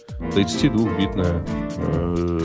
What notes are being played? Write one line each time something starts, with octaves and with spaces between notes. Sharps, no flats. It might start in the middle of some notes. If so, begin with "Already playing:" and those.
E2 E3 A#3 F4
A2 F3 C4 E4 G4
G2 E3 A#3 F4 A4
F2 D3 G3 C4
E3 A3 D4
F2 D3 F3 A#3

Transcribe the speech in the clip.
32-битная э,